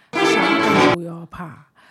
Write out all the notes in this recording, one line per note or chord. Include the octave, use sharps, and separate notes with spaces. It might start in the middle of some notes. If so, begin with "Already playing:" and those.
A#3 E4 G4
A4
C#4 E4
G#2 A4
A#2 D3 F#3